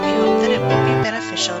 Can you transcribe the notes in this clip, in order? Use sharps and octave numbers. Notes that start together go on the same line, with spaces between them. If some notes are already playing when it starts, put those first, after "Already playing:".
A3
C3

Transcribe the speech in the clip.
we hope that it will be beneficial